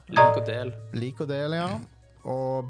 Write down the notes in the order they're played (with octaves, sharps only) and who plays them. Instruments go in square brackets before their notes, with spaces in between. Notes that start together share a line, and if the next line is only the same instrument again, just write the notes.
[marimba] A2 D5 D#5 A#5 D#6 G#6